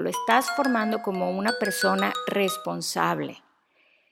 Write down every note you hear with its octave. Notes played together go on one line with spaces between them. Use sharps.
A#4 B5
C#6
F5 F6
G#6
F5
F5
B4 F#6
G#6
B4 F#6
D#6
B4 D#6
D#5 D#6